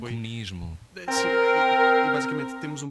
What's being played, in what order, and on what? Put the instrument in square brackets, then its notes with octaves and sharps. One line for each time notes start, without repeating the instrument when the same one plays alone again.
[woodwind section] C4 A#4